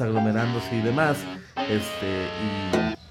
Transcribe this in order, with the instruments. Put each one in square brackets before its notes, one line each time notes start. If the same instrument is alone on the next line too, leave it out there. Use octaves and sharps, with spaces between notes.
[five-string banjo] C#4 G4 F5
[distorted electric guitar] F#2
[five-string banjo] C4 C#4 G#4 [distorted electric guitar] A4 D#5
[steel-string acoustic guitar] A2 [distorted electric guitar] F#5 A5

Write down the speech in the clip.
aglomerándose y demás. Este y